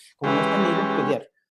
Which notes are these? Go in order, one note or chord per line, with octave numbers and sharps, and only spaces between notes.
E3 G#3 C#4 G4